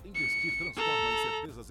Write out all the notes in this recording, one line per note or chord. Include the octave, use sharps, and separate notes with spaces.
C#7
A4 A#5